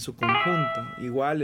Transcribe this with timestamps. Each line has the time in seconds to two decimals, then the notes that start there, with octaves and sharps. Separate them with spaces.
0.23 F4
0.29 G4
0.35 G#4
0.40 E5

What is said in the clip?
su conjunto. Igual